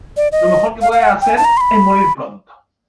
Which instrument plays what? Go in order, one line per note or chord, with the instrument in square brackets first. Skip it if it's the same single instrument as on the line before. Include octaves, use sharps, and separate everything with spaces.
[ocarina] D5
D#5
F5
F5
F#5
G5
G#5
A5
A#5
C6
B5